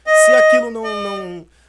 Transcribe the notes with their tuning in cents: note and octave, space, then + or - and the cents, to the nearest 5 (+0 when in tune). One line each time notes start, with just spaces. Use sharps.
D#5 +5
D#5 -45